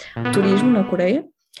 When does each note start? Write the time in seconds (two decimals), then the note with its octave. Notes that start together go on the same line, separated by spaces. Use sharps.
0.16 A#2
0.25 B3
0.34 D3
0.43 A3
0.51 B3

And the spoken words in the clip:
turismo na Coreia,